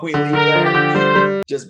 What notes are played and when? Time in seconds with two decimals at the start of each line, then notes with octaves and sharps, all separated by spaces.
0.14 D3
0.33 D3 A#4
0.55 F3
0.64 G4
0.75 D3
0.95 G3 C5
1.15 G3